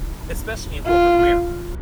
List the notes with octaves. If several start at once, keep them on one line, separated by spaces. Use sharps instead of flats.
F4